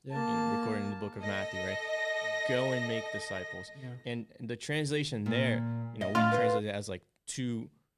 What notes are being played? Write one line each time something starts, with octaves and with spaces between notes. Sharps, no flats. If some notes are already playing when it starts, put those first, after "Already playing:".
A#3 A5
A4 D#5 A#6
A#2
D#5
A2 F4
B4 C5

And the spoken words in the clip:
Yeah. In recording in the book of Matthew, right? Go and make disciples. Yeah. And the translation there, you know, we translate it as like two